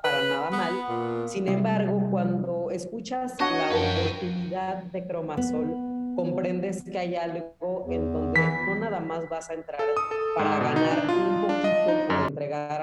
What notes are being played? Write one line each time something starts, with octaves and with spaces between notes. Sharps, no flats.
B4
B3
A#2
C2
D4 F#4 C#5 D#5 F#5
F#2 F3 A#4 B4 G5
B3
E2
E3 B6
A4
D#6
A4
G#2
B2
D#4
D4
F4
D4
D#5
D#4
F#2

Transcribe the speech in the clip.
para nada mal. Sin embargo, cuando escuchas la oportunidad de cromasol, comprendes que hay algo en donde no nada más vas a entrar para ganar un poquito por entregar